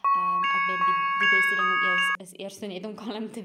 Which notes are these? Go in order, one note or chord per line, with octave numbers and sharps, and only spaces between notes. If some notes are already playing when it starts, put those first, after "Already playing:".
C#6
G#6 C#7 F7
C#6
G#6 C#7 F7
D#6
F7